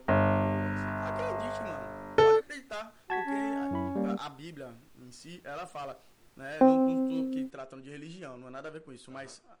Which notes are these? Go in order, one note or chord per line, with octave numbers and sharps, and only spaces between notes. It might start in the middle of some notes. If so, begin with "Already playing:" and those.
G1
A4
F#4 A5 G#6 B6
C#4
F#2 E4 B5
G3 A#3
C4